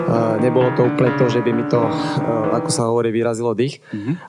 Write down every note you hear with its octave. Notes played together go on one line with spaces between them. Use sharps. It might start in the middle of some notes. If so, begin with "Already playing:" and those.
Already playing: E3 F3
D#3
D#3
C#3
D3
C#3
C#3
D3
E3
D#3
E3
D3
D#3
E3